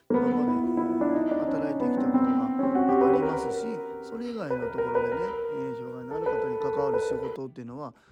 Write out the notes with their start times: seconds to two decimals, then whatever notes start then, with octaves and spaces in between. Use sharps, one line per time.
0.10 A#3
0.14 B3
0.32 B3
0.48 E4
0.64 F4
0.77 E4
1.01 D4
1.14 D#4
1.31 D4
1.48 C#4
1.80 B3
1.97 C4
2.14 C4
2.59 C#4
2.63 C4
2.75 F#4
2.89 G4
3.01 B4
3.14 B4
3.23 A#4
3.33 B4
4.50 B4
4.62 A#4
4.78 A#4
4.95 B4
5.12 A#4
6.11 A4
6.26 B4
6.37 A#4
6.60 A4
6.77 A#4
6.94 B4
7.11 B4